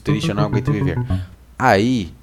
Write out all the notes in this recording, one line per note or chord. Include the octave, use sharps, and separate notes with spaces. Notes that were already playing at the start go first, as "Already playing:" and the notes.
D3
E3
D3
B2
D3
C#3
B2
F#2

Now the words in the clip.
triste, eu não aguento viver. Aí,